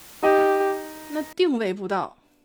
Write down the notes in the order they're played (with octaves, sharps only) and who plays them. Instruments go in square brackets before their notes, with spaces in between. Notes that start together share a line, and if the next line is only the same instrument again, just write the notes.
[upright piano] D#4 D#5 [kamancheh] G4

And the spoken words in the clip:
那定位不到，